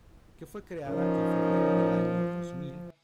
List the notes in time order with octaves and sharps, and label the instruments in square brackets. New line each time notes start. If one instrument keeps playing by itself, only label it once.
[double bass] F3 [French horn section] C#4 A#4 [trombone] D#4